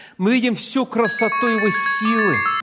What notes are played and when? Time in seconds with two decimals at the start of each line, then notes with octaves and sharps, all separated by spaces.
1.05 G#6
1.19 C#7
1.32 C#6
1.47 G#6
1.58 A6
1.74 G#6
1.86 G#6
2.05 D6
2.19 A6
2.34 C7
2.46 E6